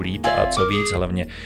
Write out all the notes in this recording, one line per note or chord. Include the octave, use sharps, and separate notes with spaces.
F4 D5 E5 G#5
A#4 D6
G#4